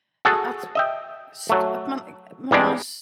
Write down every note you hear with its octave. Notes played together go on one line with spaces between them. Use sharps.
F#4 G#4 A4
D#5 E5 G5
F#3 A3
E2 G3 G#3 D4